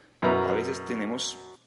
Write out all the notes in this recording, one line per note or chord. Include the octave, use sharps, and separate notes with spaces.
F#2 B2 E4 B4 A#5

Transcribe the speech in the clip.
A veces tenemos,